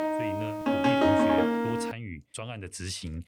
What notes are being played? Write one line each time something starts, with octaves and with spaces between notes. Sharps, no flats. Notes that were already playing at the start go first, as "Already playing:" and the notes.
Already playing: D#4
C#4
C#4
D#4
C#4
C#4
A#3